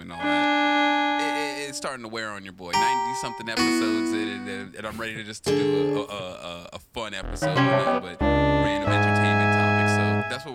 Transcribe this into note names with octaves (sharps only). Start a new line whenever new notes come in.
D4 G#5
G4 A#5
B3 E4 F#4
D3 G#4
E1
D#3 C#5 F5 B5
C3 G3 C#4 G4 C6
C3 C#5 E5 A5
B3 C#5 D#5 G5
C#2 D4
G#2 E5 G#5